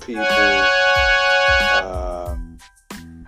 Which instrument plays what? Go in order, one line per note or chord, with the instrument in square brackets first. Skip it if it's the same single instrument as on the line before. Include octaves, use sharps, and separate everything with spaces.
[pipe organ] C#5 F#5 G#5